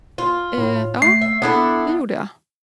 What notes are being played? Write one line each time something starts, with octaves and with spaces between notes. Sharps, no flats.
F4
A2
A3 C7
E5
B3 D4 E4 A4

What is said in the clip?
Eh, ja, det gjorde jag.